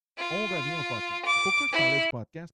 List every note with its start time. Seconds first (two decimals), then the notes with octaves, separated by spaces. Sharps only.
0.18 F4
1.25 D6
1.72 E4